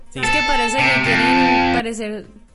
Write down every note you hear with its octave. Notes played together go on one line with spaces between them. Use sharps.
A4
C3
F2